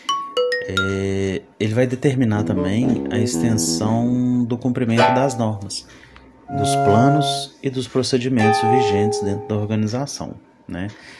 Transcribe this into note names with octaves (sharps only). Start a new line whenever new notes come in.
C#6
B4
A#6
F6
E2
D3
G1
D#1
C#2
B2
E2
E2
D#1
A#1
B4 D5 E5 F5 G5 A5
C#3 F5
G#4 G5 A5